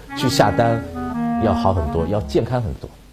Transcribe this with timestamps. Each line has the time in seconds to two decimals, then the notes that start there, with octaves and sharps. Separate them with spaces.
0.09 C3 C#4
0.19 D4
0.29 D#3 C#4
0.51 E2
0.72 E2
0.92 C3 B3
1.08 A3
1.13 D#3 A#3
1.34 E2
1.54 E2
1.75 C#3 A3
1.85 A#3
1.96 E3 A3
2.16 C#2